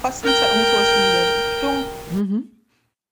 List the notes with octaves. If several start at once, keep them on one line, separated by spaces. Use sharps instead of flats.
A#4 G5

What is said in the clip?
Fastenzeit, irgend sowas in der Richtung. Mhm.